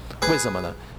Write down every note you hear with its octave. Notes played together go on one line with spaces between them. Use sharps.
G#4 B4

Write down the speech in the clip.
为什么呢？